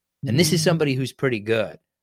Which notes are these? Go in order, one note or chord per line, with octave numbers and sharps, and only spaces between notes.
C#3
G#2
D#3